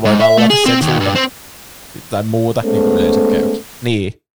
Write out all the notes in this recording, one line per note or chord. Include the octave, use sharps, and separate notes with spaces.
G#2
E5
A3
G#4
C4
D#2
G2
C4
G#3 A3 B3 C#4 A4 C5